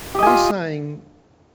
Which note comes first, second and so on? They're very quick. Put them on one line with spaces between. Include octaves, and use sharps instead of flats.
G4 D#5 G#5 F4